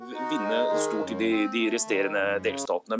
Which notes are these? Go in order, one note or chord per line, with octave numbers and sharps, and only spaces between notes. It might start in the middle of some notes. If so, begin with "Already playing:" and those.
Already playing: F#4
D#4
G#3
D#3
F#2
C4
A3
D#3
F#2
C#3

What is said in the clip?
vinne stort i de, de resterende delstatene.